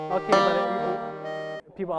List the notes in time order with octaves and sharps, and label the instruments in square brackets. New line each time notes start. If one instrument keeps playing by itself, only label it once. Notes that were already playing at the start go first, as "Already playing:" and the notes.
Already playing: [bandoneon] D#3
G4
[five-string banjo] G3 [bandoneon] A#3
[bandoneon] A#3
D#3
D#3
D#5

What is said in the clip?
Okay, but uh, Oh, no, there'll be people.